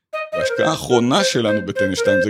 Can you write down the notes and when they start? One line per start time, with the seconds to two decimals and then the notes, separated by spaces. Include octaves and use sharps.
0.13 D#5
0.32 D#5
0.40 C5
0.49 A#4
0.56 C5
0.89 A#4
1.19 C5
1.47 C5
1.76 C5
1.97 A#4
2.05 C5